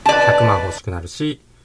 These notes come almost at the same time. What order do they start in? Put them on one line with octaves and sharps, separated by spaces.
A5 D5 B4